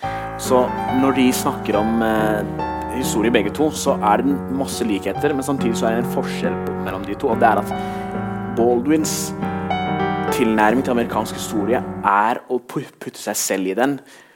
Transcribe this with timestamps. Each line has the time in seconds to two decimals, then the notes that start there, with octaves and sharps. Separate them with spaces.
0.02 A1 G5
0.45 A2 G3
0.68 A5
0.78 G5
0.88 A1 F#5
1.31 A2 G3
1.73 D#2 G5
2.16 D#3 F#3
2.59 D#2 A5
3.01 D#3 F#3
3.45 F#2
3.87 F#3
4.30 F#2
4.72 F#3
5.15 F#1 G5
5.58 F#2 F#3
6.01 F#1
6.44 F#2 F#3
6.86 A1
7.28 A2 G3
7.71 A1 F#5
8.14 A2 G3
8.57 F#2
8.99 D#3 G3
9.42 F#2 G5
9.70 F#5
9.86 D#3 G3
9.99 G4
10.27 A1 A4
10.70 F#3
10.75 G2
11.13 A1
11.56 G2 F#3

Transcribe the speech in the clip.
Så når de snakker om eh, historie begge to, så er det masse likheter, men samtidig så er det en forskjell på, mellom de to. og det er at Baldwins tilnærming til amerikansk historie er å putte seg selv i den.